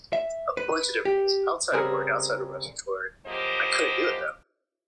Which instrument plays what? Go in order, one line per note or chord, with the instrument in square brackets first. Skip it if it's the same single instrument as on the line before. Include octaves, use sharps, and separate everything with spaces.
[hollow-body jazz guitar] E5
B4
G4
[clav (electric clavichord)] C#3 G3 C4 G#4 A#4
[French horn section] F#2 F3 A#3 G4 C5 D#5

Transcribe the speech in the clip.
a bunch of different things outside of work, outside of respiratory. I couldn't do it though.